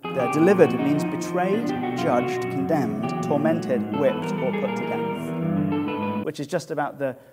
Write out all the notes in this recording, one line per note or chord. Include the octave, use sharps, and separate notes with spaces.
F2 G#4
C#3 G4
A#2
A#2
F2 F#4
F2 D#4
F3
F3
F3
F3
B2 D4
B2 G4
D3 F#4
F#2 F4
B2 F#4
B2
F#2
F#2
C#3
E2
F#3 G4
A#2
A2
F#3
G#2
G#2
E2 A4
E2 B4
G3 A#4
G3 A4
G3 G#4
A#2 A#4
E3 A#4
G3
E2
E3
G2
D3
G#2 A4
G#2 B4
A2 B4